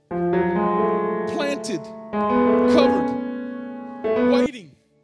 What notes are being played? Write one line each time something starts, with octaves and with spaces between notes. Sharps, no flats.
F3
F#3
G#3
A3
G#3
B3
A3
B3
C#4
A3
B3